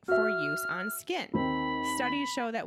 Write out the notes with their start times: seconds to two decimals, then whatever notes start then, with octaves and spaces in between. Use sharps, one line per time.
0.08 F#4 E5 F6
1.34 D#2 D#3 C4 B5